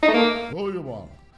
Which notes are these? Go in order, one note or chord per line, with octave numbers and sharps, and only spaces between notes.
D#4
A3
A#3